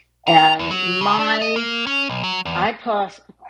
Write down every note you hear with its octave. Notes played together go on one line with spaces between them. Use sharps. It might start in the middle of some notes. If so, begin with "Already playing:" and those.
A#5
E2
F#3
C#3
D4
D#5
A#3
C#4
B1
F#3
E2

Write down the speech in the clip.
And my, I pos-